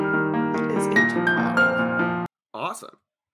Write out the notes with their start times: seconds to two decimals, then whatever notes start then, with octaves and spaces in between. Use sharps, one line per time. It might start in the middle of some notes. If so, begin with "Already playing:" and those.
Already playing: D#3 G3 F6
0.14 D#3
0.34 A#3
0.54 D#3
0.76 G3
0.96 A#2 A#6
1.16 F3
1.27 G6
1.38 A#2
1.57 C4 F6
1.79 A#2
1.99 F3